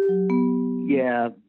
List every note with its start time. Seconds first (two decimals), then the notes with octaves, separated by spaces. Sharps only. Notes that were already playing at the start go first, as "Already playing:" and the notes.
Already playing: G4
0.09 F#3
0.30 B3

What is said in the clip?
Yeah,